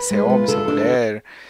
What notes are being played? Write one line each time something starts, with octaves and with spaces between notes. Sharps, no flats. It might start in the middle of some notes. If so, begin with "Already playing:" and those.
Already playing: B4
G#3
F4
D3 A4
D4 A4